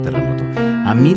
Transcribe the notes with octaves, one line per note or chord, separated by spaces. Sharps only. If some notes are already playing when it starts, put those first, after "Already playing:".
Already playing: C3
E4
A#3
F3